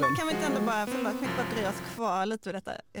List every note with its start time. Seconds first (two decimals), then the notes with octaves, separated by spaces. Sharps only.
0.02 C#6 A6
0.30 F3 G#3 F#4
0.87 B3 C4
1.24 C2 F#2 F3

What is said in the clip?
Men kan vi inte ändå mm. bara, förlåt, kan vi inte bara dröja oss kvar lite vid detta?